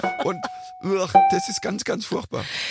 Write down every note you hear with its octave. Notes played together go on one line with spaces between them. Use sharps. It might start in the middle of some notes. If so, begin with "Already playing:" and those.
F#5
G5